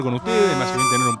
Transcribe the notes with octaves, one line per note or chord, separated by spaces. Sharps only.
F#3
D6